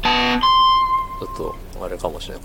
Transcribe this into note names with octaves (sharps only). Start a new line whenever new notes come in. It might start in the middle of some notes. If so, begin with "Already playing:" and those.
B3 A5
C6